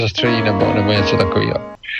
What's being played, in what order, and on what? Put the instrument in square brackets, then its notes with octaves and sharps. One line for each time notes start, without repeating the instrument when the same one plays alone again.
[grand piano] D#4
[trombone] A#3 [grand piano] C#4 E4
[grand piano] B3 D#4
[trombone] G#3 [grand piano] A#3 C#4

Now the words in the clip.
zastřelí nebo, nebo něco takového.